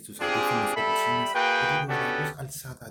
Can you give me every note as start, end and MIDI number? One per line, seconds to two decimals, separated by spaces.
0.20 0.75 60
0.20 0.75 62
0.20 0.75 65
0.20 0.75 67
0.20 0.75 68
0.76 1.30 55
0.76 1.30 69
0.76 1.30 76
0.76 1.30 83
1.34 1.82 58
1.34 1.82 66
1.34 1.82 68
1.34 1.82 71
1.34 1.82 79
1.88 2.29 59
1.88 2.29 61
1.88 2.29 62
1.88 2.29 66
1.88 2.29 67
1.88 2.29 69